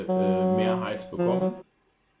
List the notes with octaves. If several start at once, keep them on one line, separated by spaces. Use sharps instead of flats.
F#3
F3
F#3
F#3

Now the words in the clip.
äh, Mehrheit bekommen,